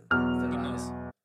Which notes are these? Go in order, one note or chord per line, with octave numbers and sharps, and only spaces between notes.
E2 B2 F#3 F6